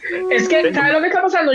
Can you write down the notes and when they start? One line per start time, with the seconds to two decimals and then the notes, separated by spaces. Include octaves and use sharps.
0.09 F4
0.18 F#4
0.50 F4
0.65 D#4
0.73 C#4
0.81 D#4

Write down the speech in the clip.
es que, ¿sabes lo que está pasando?